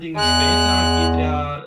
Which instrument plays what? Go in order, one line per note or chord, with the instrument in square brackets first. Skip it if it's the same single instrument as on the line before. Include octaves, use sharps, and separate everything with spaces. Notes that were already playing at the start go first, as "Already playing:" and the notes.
[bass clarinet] E2 [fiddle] G#3 F#6